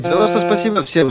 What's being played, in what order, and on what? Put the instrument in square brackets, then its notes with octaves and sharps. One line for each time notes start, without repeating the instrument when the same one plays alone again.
[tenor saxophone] F3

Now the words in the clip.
90, спасибо. Всем